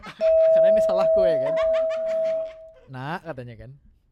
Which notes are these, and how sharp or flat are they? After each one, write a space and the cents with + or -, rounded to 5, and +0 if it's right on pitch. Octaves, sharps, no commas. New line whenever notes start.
E5 -35